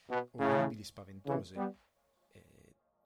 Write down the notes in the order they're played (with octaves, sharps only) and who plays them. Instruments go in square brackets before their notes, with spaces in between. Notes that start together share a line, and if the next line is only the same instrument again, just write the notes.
[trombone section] B2
A2 C#3
C#3 E3
G3 B3